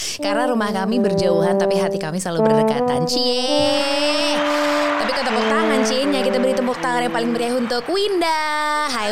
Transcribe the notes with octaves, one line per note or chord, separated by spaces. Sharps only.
D4
A3
G3
A3
B3
B3
D4
D4
A3
G3
E3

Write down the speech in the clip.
Karena rumah kami berjauhan Tapi hati kami selalu berdekatan. Cie tapi kok tepuk tangan Cie-nya Kita beri tepuk tangan yang paling meriah untuk Winda Hai